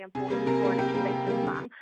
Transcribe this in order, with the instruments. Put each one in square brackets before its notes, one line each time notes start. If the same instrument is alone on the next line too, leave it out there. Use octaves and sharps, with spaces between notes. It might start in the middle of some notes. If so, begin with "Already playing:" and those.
[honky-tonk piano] C3 G#4
G3 A#3
C3 A#4
G3 A#3
C3 G4
G3 A#3
C3
G3 A#3
D3